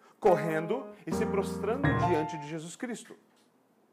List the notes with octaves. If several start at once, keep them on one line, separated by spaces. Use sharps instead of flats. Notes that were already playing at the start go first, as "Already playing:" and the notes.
G#3 G#4 D#5
F2 G3 A#3
D#1 C#2 A#2 C6 G#6 A#6
F5 A5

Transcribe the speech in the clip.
correndo e se prostrando diante de Jesus Cristo.